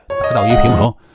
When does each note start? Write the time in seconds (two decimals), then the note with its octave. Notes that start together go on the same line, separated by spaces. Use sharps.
0.10 C#5
0.24 D#5
0.37 F5
0.50 C#2 D#5 F#5
0.64 C#3 F3 G#3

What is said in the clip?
达到一平衡。